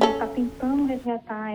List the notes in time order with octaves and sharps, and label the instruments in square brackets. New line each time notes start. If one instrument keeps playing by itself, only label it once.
[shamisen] C#4 A4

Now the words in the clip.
gente está tentando resgatar